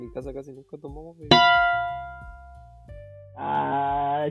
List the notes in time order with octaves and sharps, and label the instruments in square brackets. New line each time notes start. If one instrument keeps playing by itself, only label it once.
[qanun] F5 B5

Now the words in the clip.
mi casa casi nunca tomamos bebida. Ah,